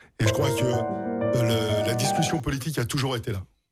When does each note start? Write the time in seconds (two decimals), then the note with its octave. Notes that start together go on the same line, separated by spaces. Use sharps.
0.25 A2 C5
0.41 A2 A#4
0.57 A#3 D5
0.73 A2 F#5
0.89 G3
1.05 A#3
1.21 A2 D5
1.37 A#3
1.53 A2
1.69 A2 D#5
1.81 G3 F#5
2.01 G3 G5
2.16 D#3 F#5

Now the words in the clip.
Et je crois que le, la discussion politique a toujours été là.